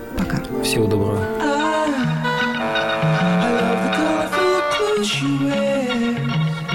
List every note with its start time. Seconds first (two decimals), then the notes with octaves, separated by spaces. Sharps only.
0.10 E3 C4
0.49 C3 A3 G4
1.21 F#6
1.64 C6
2.24 B4
2.60 A2
4.33 D4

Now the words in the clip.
Пока. Всего доброго. I love the colorful clothes she wears